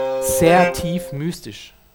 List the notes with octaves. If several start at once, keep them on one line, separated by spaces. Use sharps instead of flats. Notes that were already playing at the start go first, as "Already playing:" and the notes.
Already playing: C3
G3
F3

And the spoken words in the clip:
sehr tief mystisch